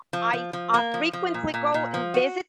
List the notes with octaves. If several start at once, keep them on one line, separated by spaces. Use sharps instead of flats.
F3
F3
F3
A#3
F3
F3
A#2
A#2
A#2
F3
F#4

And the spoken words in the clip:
I uh, frequently go and visit.